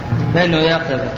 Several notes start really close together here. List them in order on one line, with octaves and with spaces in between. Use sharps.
A#2 E3 D3